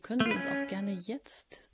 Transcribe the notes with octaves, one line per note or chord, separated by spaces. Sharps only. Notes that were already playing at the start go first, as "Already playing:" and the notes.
A3
F4
B4
C#4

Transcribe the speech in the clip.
können Sie uns auch gerne jetzt